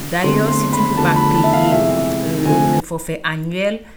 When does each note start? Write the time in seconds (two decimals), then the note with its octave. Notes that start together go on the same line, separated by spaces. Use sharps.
0.23 E2 D3 A3 C4 C6
0.48 C6
0.73 B5
0.97 E2 D3 F3 A3 A5
1.16 B5
1.35 A5
1.44 E5
1.53 F5
1.72 F2 C3 E3 G#3 E5
2.45 D3 F3 A3 C4 G#5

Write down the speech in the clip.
D'ailleurs, si tu ne peux pas payer euh, un forfait annuel,